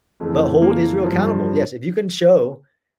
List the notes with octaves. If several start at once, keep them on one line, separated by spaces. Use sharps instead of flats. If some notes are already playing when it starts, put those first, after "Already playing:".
F2 C#3 E3 A3
A#3
G2 F3